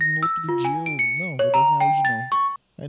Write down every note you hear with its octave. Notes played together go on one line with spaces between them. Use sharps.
A#6
E6
F4
G#5
D7
C#7
C#5
A#5
G5
A6
C#6